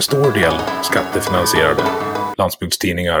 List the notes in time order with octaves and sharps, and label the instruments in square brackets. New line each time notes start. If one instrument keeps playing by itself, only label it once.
[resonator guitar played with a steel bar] G#2
[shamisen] E4
[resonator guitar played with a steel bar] G#2
[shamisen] B3
C#4
D#4
[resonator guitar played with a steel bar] F#2 [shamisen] E4
[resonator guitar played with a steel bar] F#2
[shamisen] C#5
[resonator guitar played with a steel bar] G#2
[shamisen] B4
[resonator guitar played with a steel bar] A2
[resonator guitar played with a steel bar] G#2 [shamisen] A4
[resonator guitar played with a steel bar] F#2 [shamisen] B4
[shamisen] A4
[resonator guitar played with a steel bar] G#2
[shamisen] B4